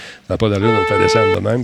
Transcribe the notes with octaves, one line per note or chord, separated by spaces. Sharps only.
A4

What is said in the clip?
Ça n'a pas d'allure de me faire descendre de même.